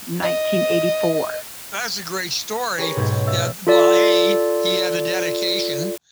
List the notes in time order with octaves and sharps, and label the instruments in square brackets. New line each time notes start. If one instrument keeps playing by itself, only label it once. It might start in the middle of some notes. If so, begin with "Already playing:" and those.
[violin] D#5
[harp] C#4 G4 G#4 A#4 B4 C#5
B1 G#2 B2 G6
E5 F5 E6 F6 A6
[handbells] F4 A4 D5